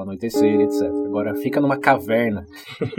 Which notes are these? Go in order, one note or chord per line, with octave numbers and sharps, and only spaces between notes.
D4 G#4